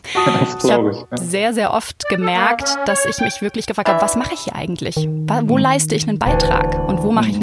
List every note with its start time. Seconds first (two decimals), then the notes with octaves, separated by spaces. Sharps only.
0.15 F#4 A5 D#6
2.04 D5
2.21 A4
2.35 A#3
2.60 C#4
2.88 C#5
3.19 G5
3.85 E3 D4 E5
4.97 D#3
6.26 D#1 D2 E3